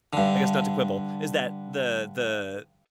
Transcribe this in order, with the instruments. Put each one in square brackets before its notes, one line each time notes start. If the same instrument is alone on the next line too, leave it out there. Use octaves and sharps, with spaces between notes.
[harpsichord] G2 D3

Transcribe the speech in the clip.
I guess not to quibble is that the the